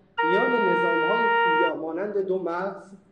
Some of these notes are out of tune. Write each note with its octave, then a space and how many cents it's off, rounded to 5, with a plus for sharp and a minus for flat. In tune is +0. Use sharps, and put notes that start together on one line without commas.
A#4 +0 A#5 +0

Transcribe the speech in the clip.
میان نظام های پویا مانند دو مغز